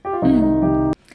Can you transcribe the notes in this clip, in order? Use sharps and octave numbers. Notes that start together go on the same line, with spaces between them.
G4
F4
C2 C3 D#3 D#4
D#4
C2 C3 D#3 G4